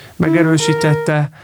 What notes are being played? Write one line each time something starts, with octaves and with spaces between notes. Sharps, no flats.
E4
A#4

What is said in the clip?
megerősítette.